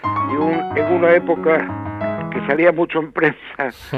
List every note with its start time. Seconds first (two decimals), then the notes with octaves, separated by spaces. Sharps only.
0.04 G#2 C6
0.16 C#6
0.20 C#4
0.29 C6
0.37 F#3 G#5
0.53 F#3 F#5
0.70 G#2
0.78 E5
0.87 C#4
1.03 F#3
1.19 C#4
1.36 F#3
1.52 C#4
1.69 G#2
1.85 G#2
2.01 G#3 E5
2.18 E3
2.34 G#3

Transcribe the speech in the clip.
y un, en una época que salía mucho en prensa,